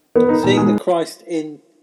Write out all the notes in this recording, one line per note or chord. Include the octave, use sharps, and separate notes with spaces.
B3
D#4
B2
G#3